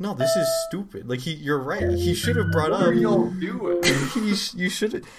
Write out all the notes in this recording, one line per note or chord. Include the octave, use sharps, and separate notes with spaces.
E5
F2 G#3 F4
G2 E3 F#6
D3 F3 A3 A#3 F4
F#3
F4 C5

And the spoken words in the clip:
no, this is stupid. Like he, you're right. He should have brought What up. are y'all doing? you, you should.